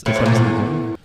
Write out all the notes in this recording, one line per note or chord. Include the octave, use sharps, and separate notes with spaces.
A2
G#2
A#2
E2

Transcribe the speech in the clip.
t'ai pas C'était- demandé d'y aller.